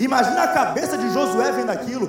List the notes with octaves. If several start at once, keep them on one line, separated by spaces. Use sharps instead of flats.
F#5
F#4